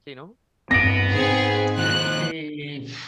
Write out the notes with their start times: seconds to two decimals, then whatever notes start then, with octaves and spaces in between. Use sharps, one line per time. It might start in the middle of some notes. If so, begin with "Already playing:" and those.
0.71 G2 B3 C4 A#6 D7
1.11 G#2 C4 G#4
1.78 D#2 F3 F#6